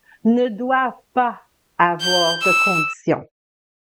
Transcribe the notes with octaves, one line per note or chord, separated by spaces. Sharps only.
G6
E6